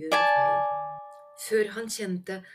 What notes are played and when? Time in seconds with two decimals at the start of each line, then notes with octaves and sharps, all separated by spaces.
0.12 D5 G#5 A5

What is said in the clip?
gjøre feil, før han kjente